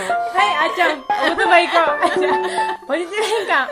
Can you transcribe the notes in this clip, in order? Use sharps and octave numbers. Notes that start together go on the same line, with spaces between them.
F5
C6
C#6
G#5
A5
D5
F#4
A5
A5